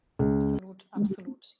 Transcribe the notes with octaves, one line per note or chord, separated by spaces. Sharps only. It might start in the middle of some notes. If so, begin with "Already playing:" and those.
C#2